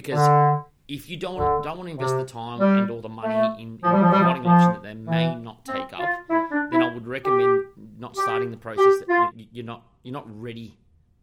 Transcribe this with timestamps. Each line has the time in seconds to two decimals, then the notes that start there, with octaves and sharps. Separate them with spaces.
0.11 D3
1.36 D3
1.97 C3
2.59 G3
3.21 A3
3.83 F3
3.92 G3
4.01 F3
4.11 G3
4.20 F3
4.45 F3
5.07 E3
5.68 C4
6.00 F4
6.30 E4
6.51 D4
6.72 E4
7.24 G4
8.16 G4
8.78 G4
9.09 F4